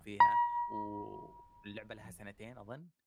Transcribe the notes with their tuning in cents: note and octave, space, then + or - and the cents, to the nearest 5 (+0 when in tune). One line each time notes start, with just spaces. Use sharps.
A#5 +45